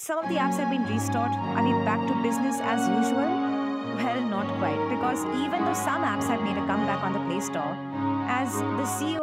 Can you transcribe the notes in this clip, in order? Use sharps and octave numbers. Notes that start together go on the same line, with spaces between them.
A#2 F#3 C#4 G#5
G#2 F#3 C#4 G#5
G#2 D#3 F#3 A#3 C#4 A#5
A#2 A#3 C#4 A#5
G#5
A#2 A#3 C#4 F#5
A#2 G#3 C#4
D#5
A#2 A#3 C#4
G#2 D#3 F#3 C#4 C#5
A#4
F#2 D#3 G#3 A#4
G#4
G#2 G#3 C#4 F#4
G#4
F#2 D#3 A#3 C#4
G#4
C#3 G#3 C#4 D#5
A#4
C#3 F#3 C#4 G#4
G#2 G#3 C#4 D#4
F#4
G#2 G#3 C#4 D#4
F#4